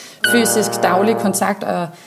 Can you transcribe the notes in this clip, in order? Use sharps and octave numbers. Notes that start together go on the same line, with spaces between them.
A#2 G3 G#3 F#6